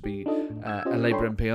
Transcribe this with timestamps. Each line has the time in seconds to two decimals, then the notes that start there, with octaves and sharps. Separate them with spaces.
0.04 G4
0.26 D4 D#4 F4 A4 D#5
0.50 A2
0.67 E6 G#6
0.85 C#4 F4 G4 C5 D#5
1.10 D4 A4 C#5 G5 B5 C6